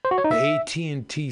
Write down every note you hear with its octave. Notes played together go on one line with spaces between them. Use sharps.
C5
F#4
C#5
D#4
E5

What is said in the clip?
The AT&T